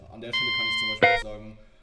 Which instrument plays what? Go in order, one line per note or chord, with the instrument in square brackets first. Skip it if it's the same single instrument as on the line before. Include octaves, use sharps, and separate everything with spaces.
[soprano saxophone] C6
[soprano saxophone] A#4 [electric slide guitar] B4 F5